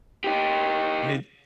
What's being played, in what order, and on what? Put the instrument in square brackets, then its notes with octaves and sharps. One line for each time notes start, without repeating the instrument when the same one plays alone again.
[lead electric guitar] D#4 G4